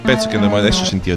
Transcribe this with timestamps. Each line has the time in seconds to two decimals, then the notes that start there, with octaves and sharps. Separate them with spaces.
0.05 A3
0.37 G#3
0.70 F#3